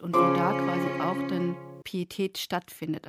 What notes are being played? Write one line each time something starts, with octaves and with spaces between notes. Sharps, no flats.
C#3 F3 C#4 C6 D6